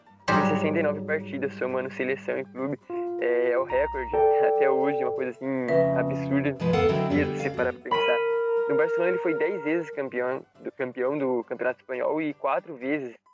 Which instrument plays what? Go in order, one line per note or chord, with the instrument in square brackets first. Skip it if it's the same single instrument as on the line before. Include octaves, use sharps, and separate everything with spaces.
[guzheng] G#2 F#3 G3 G4 C5 D#5
[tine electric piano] F4
B1 A#5
[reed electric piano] A4 [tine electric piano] D5 G5
[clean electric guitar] F2 C#3 [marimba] B4 [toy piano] E5
[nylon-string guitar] B2 F3 G#3 B4
D2 B3 A4 A#4 F5 F#5
D3 F#3 G#3 C4 E4
D3 G3 B3
C#3 F5
B3 F#4
[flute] A#4 [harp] B5 B6 D#7